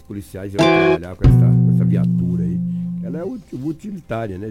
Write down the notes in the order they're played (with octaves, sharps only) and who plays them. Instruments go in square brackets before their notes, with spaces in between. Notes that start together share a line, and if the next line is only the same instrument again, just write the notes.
[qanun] E3 C5 D6 [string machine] F#4 G#5
[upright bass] B2 F3